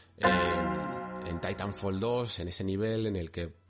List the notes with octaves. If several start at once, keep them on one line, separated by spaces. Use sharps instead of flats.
B1 C5 F5 F#6 A6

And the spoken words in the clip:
en, Titanfall 2, en ese nivel en el que